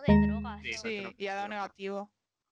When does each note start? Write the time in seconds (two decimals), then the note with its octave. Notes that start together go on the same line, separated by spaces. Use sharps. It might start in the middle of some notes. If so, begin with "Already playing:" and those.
0.08 D#2 G#3 A#5 A#6 E7